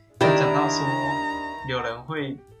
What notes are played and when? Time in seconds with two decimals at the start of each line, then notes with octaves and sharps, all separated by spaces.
0.21 D#3 D4 E4 G4 A#5